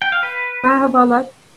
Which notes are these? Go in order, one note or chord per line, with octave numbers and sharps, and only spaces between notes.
G5
F5
B4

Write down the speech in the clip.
Merhabalar.